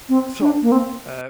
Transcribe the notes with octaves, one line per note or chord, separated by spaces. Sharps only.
C4
D4
A#3
C4